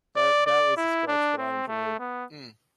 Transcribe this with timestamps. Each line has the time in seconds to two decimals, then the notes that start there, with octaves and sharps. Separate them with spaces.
0.16 D5
0.46 D5
0.77 E4
1.07 D4
1.38 C4
1.68 A3
1.99 B3